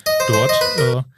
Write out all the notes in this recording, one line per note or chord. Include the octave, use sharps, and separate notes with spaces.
D#5
C5
C5
D#5
B4
A#4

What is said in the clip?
dort, äh,